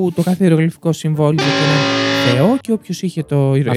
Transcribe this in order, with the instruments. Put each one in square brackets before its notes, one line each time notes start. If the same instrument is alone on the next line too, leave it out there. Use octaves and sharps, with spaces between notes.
[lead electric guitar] C#4 G4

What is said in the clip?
που το κάθε ιερογλυφικό συμβόλιζε και έναν θεό και όποιος είχε το ιερο- Αυτό.